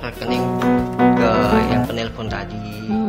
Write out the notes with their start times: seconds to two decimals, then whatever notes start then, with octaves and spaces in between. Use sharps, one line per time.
0.27 B2 F#3
0.63 B3
0.98 B2 F#3 B3
1.16 B3
1.34 B3
1.52 A3
1.70 B2